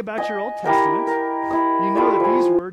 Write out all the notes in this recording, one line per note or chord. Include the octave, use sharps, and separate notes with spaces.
D#5 F#5 G#5
E4 G4 A#4 F#5
A#4
E4 D#6
G3 A3 E4 F4
F3 G#5